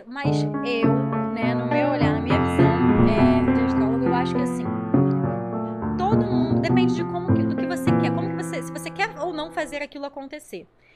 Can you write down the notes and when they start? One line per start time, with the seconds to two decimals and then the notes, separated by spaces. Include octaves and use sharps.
0.24 D3 G#3
0.54 C#4
0.83 C#3 A3
1.13 A3
1.42 B2
1.71 D4
2.01 F2 D3
2.29 F2 C3
2.59 C#3 F3
2.79 B2
2.89 G#2
2.98 A#2
3.17 F2 B2
3.48 C4
3.76 C3
4.06 F3
4.35 B3
4.65 A2
4.94 C#3 F#3
5.23 A#2
5.53 A3
5.82 D2
6.11 A#2 G#3
6.30 B2
6.41 C3
6.50 A#2
6.69 B2 F3
6.99 F3
7.28 A2 C4
7.58 C4
7.87 A#2 E3